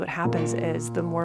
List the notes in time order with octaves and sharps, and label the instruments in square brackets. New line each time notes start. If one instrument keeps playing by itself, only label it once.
[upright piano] A#2